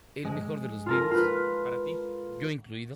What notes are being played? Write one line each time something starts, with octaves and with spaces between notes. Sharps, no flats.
G#3
F4 A4 A#4
F4 B4